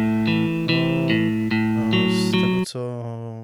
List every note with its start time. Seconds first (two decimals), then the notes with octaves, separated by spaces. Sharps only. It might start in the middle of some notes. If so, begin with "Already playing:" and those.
Already playing: A2 A3
0.27 E3
0.69 E3
1.10 A2
1.51 A2
1.93 F#3
2.34 F#3